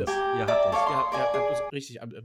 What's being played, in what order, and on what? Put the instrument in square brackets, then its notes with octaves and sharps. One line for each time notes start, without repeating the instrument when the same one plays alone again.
[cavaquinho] G4 G#5 A#5
D5 E5 A#5 D6
A4 C#5 D5 F5
C6 D#6
A#4 D5 G#5
G#4 D5